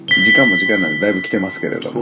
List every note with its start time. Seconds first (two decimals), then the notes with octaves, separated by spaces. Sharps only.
0.08 B6 G7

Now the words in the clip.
時間も時間なんでだいぶ来てますけれども。